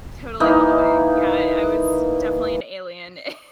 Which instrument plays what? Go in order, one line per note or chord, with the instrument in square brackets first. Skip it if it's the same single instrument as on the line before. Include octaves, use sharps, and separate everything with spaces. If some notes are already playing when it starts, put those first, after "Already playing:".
[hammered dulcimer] E3 A#3 D#4